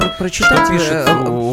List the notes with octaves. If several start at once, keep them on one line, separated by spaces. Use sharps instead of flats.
E5
F5
E4
G#4